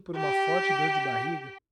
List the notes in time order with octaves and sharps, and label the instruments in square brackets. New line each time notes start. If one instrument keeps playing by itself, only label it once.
[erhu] G4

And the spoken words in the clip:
por uma forte dor de barriga,